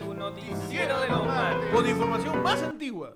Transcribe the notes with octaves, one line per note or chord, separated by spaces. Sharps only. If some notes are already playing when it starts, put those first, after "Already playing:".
Already playing: A2 E3 G3
C5
G#2 E3 G3
A#4
C5
E2 C3 E3 G3 B4
A#4
C5
B4
F#2 C#3 F3 A4
A4
A#4
A#4
B2 G3 B4
C#5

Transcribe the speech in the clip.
tu noticiero de los martes. Con información más antigua.